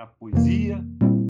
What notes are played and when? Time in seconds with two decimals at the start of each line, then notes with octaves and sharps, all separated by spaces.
0.33 F2 C3 E3 A#3
1.01 A#2 G3 C4 E4